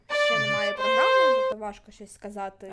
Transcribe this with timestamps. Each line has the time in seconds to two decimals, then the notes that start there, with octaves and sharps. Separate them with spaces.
0.12 D5
0.80 C5